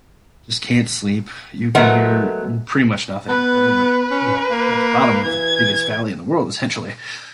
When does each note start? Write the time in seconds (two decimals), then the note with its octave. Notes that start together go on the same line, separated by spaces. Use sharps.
1.75 F#3 G#3 A3 B3 A#4 F#5
3.29 B3 B4
4.11 C#4
4.51 A#3
5.25 E3 G#6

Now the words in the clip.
just can't sleep. You can hear pretty much nothing. You're in the, you know, at the bottom of the biggest valley in the world, essentially.